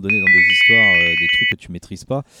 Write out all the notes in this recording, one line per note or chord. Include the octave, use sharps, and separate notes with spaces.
D#7
B6
C#7
F#7
C#7
C#7
F#7
D#7
F#7
D#7
D#7
F#7